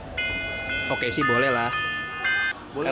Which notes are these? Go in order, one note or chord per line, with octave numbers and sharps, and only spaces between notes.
F#6 C7 D#7 F#7
F#6 C7 E7 G7
D#6 A6 C7
D#6 A6 D#7 G7
G6 C7 F#7